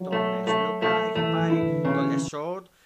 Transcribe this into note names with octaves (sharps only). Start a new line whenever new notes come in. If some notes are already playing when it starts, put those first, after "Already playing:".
Already playing: F#3
A3
A3
A3
E3 A3
E3
E4
D3
C#3